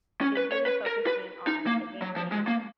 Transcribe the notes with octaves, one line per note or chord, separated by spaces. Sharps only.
C#4
B4
C#5
B4
A#4
B4
D#4
A#3
F#3
F3
G#3
A#3